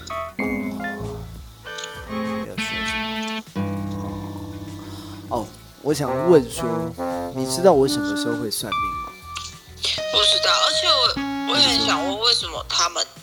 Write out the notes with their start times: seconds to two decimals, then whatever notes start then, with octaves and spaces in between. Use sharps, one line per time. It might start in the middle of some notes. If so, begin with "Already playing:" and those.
0.10 E5 C#6 D#6
0.39 G#3 B3 C4 G#4 C7 C#7
0.80 F5 A6
1.00 A1
1.63 A4 B4 D5 G6
2.07 A2 A3 C4 G#4 C#6 A#6
2.58 A3
3.56 G2 E3 D#4
6.06 C3
6.57 E3
6.97 F2
7.34 C3
7.82 D4
8.72 D6
9.98 D#5
11.17 C#4